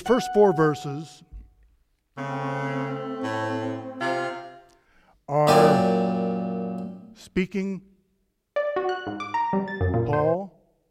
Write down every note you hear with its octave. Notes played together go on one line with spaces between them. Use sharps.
F#5
C#3 A3 C4
A2
C3 F4
F#2 A#2 E4 D5 G5 G#5
D5
F#4
F#6
G#2
D6
A#5
G3
A6
F#2
A#2
C5